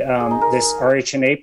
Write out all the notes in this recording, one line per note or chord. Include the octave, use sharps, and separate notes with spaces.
G#4
D#4
A#4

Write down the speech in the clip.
um, this RHNA